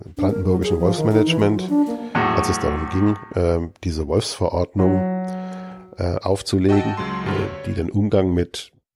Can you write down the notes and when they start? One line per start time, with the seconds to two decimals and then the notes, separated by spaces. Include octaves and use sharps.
0.17 D4
0.30 A#4
0.45 F#3
0.63 G#4
0.79 F3
0.97 D#3
1.11 D#4
1.26 E3
1.40 F4
1.55 F#3
1.69 D4
1.87 A#3
2.15 E2 A2 F#3
4.79 F#3
6.69 F#4 D#5 G5 A5 E6
6.97 C#2 F#3 G#3 C6
7.26 D2 G2
7.42 C#5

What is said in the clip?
brandenburgischen Wolfsmanagement, als es darum ging, äh, diese Wolfsverordnung äh, aufzulegen, äh, die den Umgang mit